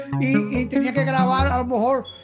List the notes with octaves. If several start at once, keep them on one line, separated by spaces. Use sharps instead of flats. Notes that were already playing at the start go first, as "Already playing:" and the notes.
Already playing: C#4
C#3
G#3
D#2
C#4
D#3
F#3
E2